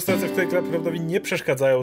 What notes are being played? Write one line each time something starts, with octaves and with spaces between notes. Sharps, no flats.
G3 C4 D4 G4 A5